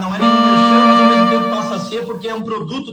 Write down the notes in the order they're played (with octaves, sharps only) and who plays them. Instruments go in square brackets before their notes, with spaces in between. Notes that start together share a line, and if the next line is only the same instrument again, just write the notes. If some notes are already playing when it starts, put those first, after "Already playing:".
[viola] A#3 D5